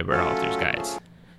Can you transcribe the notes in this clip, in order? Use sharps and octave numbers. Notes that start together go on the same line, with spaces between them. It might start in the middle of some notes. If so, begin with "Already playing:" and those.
F#3 A3 C#4 F4 A4
F3 A3 C#4 F4 G#4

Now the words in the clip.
Berhalter's guys.